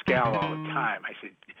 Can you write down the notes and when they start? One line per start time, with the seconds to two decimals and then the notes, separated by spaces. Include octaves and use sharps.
0.08 F#3
0.16 C#3
0.25 C3
0.33 E3
0.42 D#3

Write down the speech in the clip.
Scal all the time. I said,